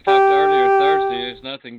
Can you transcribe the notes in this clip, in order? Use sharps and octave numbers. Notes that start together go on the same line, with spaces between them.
G4